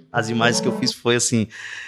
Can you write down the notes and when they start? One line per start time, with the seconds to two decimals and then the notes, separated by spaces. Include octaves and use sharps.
0.15 D3 A3
0.41 E3
0.53 F#3
0.67 G3